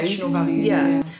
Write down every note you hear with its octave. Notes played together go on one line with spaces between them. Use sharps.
C#4
E4
C#4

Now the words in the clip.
professional values, Yeah. yeah.